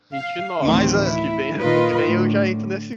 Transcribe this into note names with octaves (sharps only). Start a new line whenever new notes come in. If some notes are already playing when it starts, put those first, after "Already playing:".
F5
D2 A2 D#3 E3 C4
E4
A#2 D#3 F4 A#4 B4 D#5
A2 D3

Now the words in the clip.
29. Mas né? a- no, que vem, no que vem eu já entro nesse